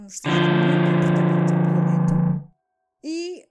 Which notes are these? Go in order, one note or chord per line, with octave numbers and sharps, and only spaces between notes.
D3 F3